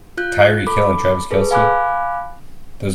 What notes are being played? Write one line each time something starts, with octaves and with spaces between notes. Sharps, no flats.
F4 F#6 G6
A4 B5 D6
G#4 A4 B4
F5 G#5 B5 D6 F#6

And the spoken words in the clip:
Tyreek Hill and Travis Kelce, those